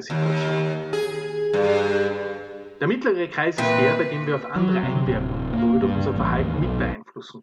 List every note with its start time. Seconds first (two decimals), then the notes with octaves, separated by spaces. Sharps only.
0.10 D#2
0.93 G#4
1.53 G2
3.58 A#2 E3 C4 B4
4.56 F#3
4.83 C3
5.07 D1
5.53 A#3
5.82 G2
6.15 A1
6.39 D#2
6.61 B1